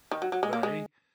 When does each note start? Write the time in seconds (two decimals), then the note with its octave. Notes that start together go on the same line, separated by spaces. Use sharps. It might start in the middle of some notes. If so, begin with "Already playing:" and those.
0.11 D#3
0.22 F#3
0.32 F#3
0.43 G#3
0.53 A#3
0.63 G#3